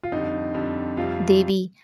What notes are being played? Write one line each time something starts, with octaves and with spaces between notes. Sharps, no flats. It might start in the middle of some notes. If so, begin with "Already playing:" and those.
F4
F2 D3 G3 D#4
F2 D3 G3
F2 C3 G3 F4